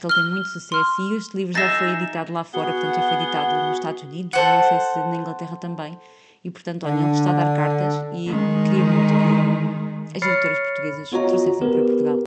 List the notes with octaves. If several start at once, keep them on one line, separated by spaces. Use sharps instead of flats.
F6 G7
C6 F6
D#4 G#4 E5 A6 A#6
B3 F#4 G#4 F#5 G7
A4 C5 F#5
D3
D#3 G#3
C#5 B5 F6 A6 C7 C#7
B3 F4 F#4 C#5 D#5 A#5
B3 G4 A#4 B4